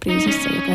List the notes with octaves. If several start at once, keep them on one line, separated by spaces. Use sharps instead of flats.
D#4
C#4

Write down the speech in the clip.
prinsessa, joka